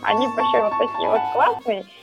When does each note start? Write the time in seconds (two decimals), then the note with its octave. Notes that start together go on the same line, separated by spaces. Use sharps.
0.07 A5 C#6
0.39 A5 C#6
0.71 A5 C#6
0.94 A5
1.03 G#5 B5
1.14 F#5 A5
1.35 F#5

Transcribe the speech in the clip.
Они вообще вот такие вот классные.